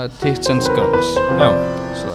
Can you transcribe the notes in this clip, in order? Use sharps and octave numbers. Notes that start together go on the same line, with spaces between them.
E2 F#4
C5
C3 D#3 F#3
B4
A#4
A#4
E2 B4
C5
C3 F3
D5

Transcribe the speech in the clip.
að tits and skulls. Já, svo